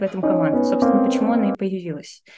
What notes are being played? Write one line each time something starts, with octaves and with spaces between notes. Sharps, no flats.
C#4 D#4
B3 C#4
A#3 C4